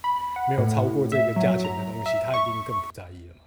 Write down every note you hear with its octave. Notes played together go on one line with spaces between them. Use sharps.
B5
F#5
A2
E5
F#3
A#5
E5
C#6